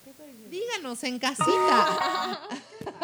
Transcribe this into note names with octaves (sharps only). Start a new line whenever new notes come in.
D#5 A#5 D#6
F#5 A#5 C#6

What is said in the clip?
¿Qué estaba diciendo? Díganos en casita.